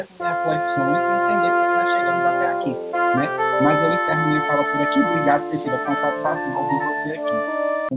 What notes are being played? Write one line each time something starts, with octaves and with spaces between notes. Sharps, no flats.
F2 F4
F2
C3
G3
F2
F2
C3
G3
F2
F2 F4
G4
C3
A4
G3
A4
F4
D3
A3
D4
F4
D3
A3 A4
G4
A4
D4
C5
F4 G5
A5
D3 A5
A#5
A5
A3
D4
D5
D#4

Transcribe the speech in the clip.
essas reflexões e entender porque nós chegamos até aqui, né? Mas eu encerro minha fala por aqui. Obrigado, Priscila. Foi uma satisfação ouvir você aqui. Com